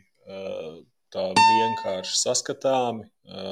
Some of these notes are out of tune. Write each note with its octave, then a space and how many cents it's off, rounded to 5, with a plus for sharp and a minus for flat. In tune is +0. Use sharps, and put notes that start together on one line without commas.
A5 +40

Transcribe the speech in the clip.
Tā vienkārši saskatāmi.